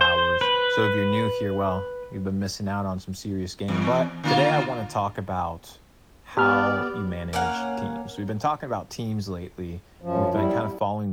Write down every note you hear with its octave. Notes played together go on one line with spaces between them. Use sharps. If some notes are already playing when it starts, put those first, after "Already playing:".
C5
B4
E2
D3 A#3 F4
B3 G4 D5 F6
A#3 C#4 F5 F#5
F#2 F3
G3 E4